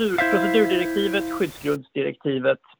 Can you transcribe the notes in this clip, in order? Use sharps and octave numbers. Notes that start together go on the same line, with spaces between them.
E4 C5 E5 F5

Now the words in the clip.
procedurdirektivet, skyddsgrundsdirektivet,